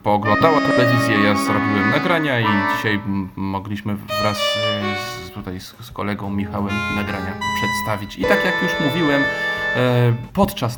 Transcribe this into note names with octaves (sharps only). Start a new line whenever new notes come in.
E3 G3 C#4 D#5
D5
C#6 D#6 C#7
B3
A3 C#4 D4 A#5 B5 D6
D#5
D5
F#4
F2 G#3
F4
G4
B5
E3 G#3 A4 B4 D5